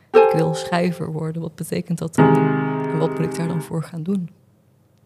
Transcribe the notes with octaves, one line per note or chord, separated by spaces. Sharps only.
G4 A4 C5 G#5
C3 D#3 G#3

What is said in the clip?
ik wil schrijver worden. Wat betekent dat dan en, en wat moet ik daar dan voor gaan doen?